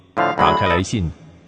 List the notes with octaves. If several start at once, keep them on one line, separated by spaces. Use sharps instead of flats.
A2 D3 F3 F5
D2 F#3 G#3 B5
A4 D#5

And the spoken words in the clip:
打开来信，